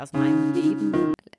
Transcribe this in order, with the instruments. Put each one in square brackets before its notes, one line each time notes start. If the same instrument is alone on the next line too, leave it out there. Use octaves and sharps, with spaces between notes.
[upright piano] C#3 [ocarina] D#4
[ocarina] F4
D#4
D#4
[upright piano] D#3 [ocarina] F4